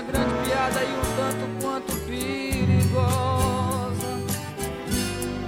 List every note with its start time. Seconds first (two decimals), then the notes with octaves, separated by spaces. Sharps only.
0.14 C#2 A#2 A3 B3 D#4
2.61 F#2 A#2 C#3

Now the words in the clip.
grande piada e um tanto quanto perigosa.